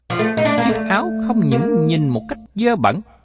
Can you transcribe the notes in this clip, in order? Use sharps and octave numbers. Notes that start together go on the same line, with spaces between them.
F3
A3
D#4
D4
A#3
A3
A#3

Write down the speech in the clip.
Chiếc áo không những nhìn một cách dơ bẩn,